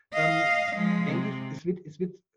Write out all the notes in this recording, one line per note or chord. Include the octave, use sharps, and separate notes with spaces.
D#5 F5
F3 G#3
C3